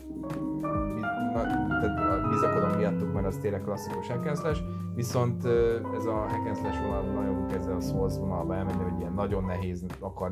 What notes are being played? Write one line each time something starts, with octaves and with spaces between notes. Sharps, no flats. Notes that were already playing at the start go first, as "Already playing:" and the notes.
Already playing: D#4
D#3
C#5 C#6
D#3
D#4 D5 D6
F#3
F5 F6
B3
D#3 F#5 F#6
F#3 F5 F6
D#4 E5 E6
C#3 D#6
E6
D#5 D#6
F3
B4 B5
F2
C#3
C#3
G#3
A5
G#3 A#4 A#5
F3 D#5 D#6
F3 D5 D6
F3
G#3
F3
G3 C#5 C#6
C4
B4 B5
E4
C4 A#4 A#5
C4
A4 A5
G3
C4
G3
C4
D3
G3
E4
E2
E2
F#3
B4 B5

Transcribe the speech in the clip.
na, a- bizakodom miattuk, mert az tényleg klasszikus hack viszont ez a hack vonal nagyon kezd a Souls vonalba elmenni, hogy ilyen nagyon nehéz akar